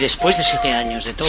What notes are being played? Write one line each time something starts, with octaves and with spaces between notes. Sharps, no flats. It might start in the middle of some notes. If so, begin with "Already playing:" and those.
F5